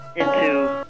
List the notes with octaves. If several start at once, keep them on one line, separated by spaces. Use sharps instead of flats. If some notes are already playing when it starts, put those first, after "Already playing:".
C#4